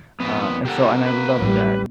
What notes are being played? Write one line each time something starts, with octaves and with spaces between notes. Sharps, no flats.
F2 A#2 B3
A#3 G4 A4 F#5
B4
A1 G3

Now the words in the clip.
Uh, and so, and I love that.